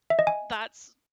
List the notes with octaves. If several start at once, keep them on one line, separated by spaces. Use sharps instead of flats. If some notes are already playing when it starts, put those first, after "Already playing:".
E5
D#5
G#5